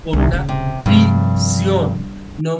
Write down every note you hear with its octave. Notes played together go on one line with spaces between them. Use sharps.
C2
D#1 C#3
C3
G2 C3 F3